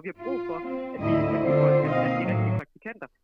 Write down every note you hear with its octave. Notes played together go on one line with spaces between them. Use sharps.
F4
C4
D2 G#2 E4 D#5
D3 C4 F4 C5
B2 D#3 A#3 C4 D#5 F5
A2 F#3